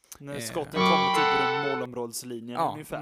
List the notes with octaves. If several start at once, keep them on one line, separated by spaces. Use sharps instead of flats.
F#2 G5 B5 C#6 D6
A4 F#5 C6